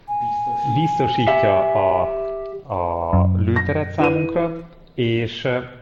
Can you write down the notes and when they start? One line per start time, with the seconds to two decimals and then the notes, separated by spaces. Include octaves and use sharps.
0.08 G#5
1.27 G4 E5
3.13 F#2
3.56 A#6
3.99 E4 B4 D#7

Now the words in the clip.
Biztosítja, Biztosítja a, a lőteret számunkra, és,